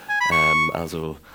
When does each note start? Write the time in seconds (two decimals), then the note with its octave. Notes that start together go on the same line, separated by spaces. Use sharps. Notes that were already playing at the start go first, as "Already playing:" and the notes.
0.09 G#5
0.21 B5
0.32 C#6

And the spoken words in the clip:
Ähm, also